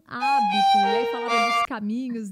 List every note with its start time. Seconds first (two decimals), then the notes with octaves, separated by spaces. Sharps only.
0.21 G#5
0.51 G5
0.85 A#4
1.29 F5 D6